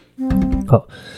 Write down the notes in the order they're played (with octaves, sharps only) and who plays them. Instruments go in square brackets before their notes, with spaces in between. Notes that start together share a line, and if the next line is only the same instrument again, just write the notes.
[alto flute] C4
[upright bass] G3
A3
G3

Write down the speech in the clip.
好，